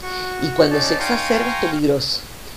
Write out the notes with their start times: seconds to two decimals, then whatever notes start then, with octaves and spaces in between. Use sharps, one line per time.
0.02 F#4 C#6
0.71 C#4 D#4 D5 A5
0.99 F5 G5 G#5 A#5 C6 C#6